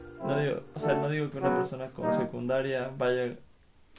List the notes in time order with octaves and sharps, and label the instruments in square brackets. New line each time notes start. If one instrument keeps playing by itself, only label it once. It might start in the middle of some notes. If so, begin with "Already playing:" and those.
[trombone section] C3 F3 A3 C4 E4
A3 D4 F#4 A4
C#3 F#3 B3
D#3 G3 A#3 D#4